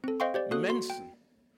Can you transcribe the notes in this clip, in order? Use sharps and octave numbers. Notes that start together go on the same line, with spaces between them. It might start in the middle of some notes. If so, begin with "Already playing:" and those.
C4 A4
C5 D#5 F5 G5 C6 C#6
G4 C5 D5
A#3 F#4 A4 D#6 F#6
F#4 C6
G5